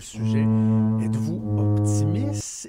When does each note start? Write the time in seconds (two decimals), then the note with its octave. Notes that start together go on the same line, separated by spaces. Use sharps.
0.18 A2
1.43 G#2